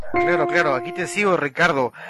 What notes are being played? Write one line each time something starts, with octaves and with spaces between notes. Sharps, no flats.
F4 C7